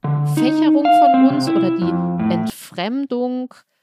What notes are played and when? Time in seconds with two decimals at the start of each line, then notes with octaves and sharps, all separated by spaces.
0.04 D3
0.37 D#4
0.85 F5
1.14 C4
1.30 C3
1.47 E4
1.82 F2
2.19 A2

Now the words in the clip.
Fächerung von uns oder die Entfremdung.